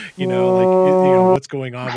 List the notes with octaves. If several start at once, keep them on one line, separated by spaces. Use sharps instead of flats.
F#3